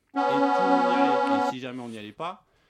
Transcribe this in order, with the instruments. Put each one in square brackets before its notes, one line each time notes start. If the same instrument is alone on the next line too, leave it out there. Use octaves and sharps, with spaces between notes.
[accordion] B3 C#4